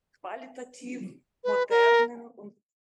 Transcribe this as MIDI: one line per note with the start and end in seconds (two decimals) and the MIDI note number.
1.44 1.63 71
1.70 2.02 70